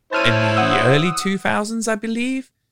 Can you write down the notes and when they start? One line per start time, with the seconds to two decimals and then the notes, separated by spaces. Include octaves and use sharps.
0.13 E4 C5 C#5 A5 F6 D#7
0.56 F#5 D#6 E6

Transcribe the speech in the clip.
in the early 2000s, I believe.